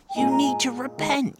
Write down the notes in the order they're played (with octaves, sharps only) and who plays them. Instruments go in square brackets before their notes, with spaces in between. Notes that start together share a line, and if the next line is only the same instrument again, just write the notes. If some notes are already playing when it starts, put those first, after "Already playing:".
[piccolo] G5
[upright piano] A#2 G#3 D#4 [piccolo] G#5
[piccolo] A#5
G#5
[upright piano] D#3 G#3 D#4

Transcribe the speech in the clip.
you need to repent.